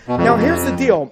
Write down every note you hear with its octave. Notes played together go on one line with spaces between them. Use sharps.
B2
F2
C3
F2